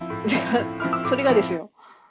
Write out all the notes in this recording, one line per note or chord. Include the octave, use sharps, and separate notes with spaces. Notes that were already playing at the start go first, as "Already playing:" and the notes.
Already playing: F3 C4 E4 E6
A2
F3 C4 E4
A2
F3 C4 E4 F6
E6
A2 D6
F3 C4 E4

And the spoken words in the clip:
でそれがですよ、